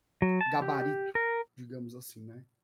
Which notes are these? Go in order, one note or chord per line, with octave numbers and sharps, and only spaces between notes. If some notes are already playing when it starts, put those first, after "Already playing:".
F#3
A5
G4
A#4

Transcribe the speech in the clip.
gabarito, digamos assim, né?